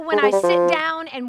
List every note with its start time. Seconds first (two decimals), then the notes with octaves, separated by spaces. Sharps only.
0.12 G#3
0.22 G#3
0.32 G3
0.43 F3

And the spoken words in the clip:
when I sit down and